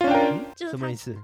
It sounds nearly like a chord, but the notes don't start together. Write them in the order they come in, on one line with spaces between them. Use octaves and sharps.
F4 C#4 D4 G5 A#4